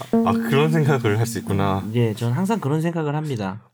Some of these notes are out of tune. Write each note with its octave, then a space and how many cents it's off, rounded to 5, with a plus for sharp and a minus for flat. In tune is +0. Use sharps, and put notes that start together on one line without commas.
A#3 -35